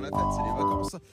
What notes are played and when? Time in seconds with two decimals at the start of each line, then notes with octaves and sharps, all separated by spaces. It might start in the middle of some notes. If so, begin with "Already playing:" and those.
Already playing: G2
0.13 G1 B5
0.36 A5
0.59 G2 B5